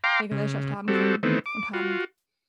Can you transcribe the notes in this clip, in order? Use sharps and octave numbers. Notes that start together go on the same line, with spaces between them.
F5 G5 A#5 C6 D6
C#3
G3 C4 F#4 A4
D#3 E3 A3 B3 C4
D6
F4 F#4